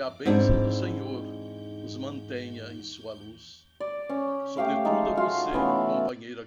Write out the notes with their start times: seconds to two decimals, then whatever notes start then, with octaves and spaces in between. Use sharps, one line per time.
0.25 G#2 C4 D4 E4
3.80 D5
4.09 C#4
4.57 A3 G4 F5 D6
4.85 G#3 D#4 A4
5.17 F4 F#4 F5
5.53 E3 A3 B3 C#4